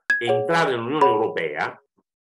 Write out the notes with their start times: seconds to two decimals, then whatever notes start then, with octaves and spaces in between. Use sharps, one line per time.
0.10 G#6
0.28 G#4 C#5 F#5
1.01 G#4 C#5 F#5 B5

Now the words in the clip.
entrare nell'Unione Europea,